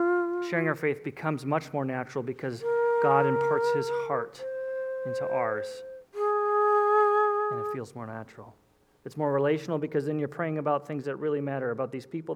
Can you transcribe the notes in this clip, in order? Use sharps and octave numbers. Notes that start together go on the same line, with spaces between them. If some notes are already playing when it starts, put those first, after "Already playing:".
Already playing: F4
A#4
C5
G#4